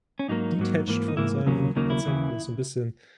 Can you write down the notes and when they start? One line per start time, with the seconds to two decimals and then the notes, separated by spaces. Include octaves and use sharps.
0.19 C#4
0.29 G#2 F#3 A#3 D#4
0.59 G#2 F#3 A#3
0.87 G#2 E3 A#3
1.08 D#4
1.17 G#2 E3 A#3 E4
1.46 D#2 C#3 F#3 A#3 C#4
1.76 D#2 C#3 F#3 A#3 D#4
1.90 E4
2.05 D#2 C#3 E3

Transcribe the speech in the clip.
detached von seinen Patienten ist, so ein bisschen